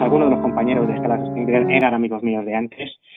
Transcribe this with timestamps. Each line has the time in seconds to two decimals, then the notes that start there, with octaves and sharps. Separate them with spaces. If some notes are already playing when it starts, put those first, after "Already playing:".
Already playing: D2 D3 A3 E4 G4
0.72 C#3 G3 C#4
1.53 C#3 F#3 C#4 F#4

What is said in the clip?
Algunos de los compañeros de Escala Sostenible eran amigos míos de antes